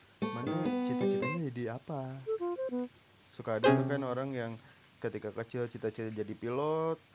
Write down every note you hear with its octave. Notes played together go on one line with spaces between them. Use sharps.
A3
D#3
B3
G3
C5
A4
F4
C5
B3
C3 C#4 G#4 C5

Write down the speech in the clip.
mana cita-citanya jadi apa? Suka ada tuh kan orang yang ketika kecil cita-cita jadi pilot